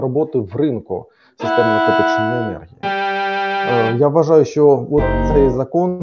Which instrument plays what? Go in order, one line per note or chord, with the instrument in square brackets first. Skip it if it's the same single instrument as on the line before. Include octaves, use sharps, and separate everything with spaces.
[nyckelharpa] E4 F#5
[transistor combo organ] G3
[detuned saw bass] F#1 [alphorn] D#4 [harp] E4 G4 C5